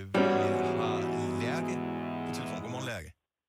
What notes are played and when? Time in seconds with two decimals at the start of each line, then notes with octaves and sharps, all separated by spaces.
0.14 E2 G#2 E3 G3 C#4 F#4